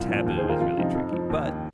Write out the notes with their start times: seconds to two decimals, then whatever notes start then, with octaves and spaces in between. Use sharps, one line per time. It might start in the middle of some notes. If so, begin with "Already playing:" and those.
Already playing: C2 F4
0.09 A#2 F3
0.26 D#2
0.37 G#4 C5
0.43 D#3
0.49 F4 A#4
0.61 F2 F4
0.77 C3 F3 D#4
0.95 F2
1.12 F3
1.30 D#2
1.47 D#3